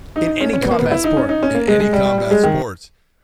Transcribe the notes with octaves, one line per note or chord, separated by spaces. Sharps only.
D#4
D#4
C#4
C#4
B3
A#3
B3
E4
D#4
C#4
D#4
C#4
A#3
G#3
G#3
G3
G3
G3
G#3
D#3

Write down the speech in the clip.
In any combat com- sport. in any combat sports.